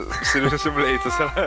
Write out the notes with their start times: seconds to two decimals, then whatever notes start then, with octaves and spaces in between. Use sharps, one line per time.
0.09 G4
0.25 G4
0.42 G4
0.58 G4
0.74 G4
1.08 F4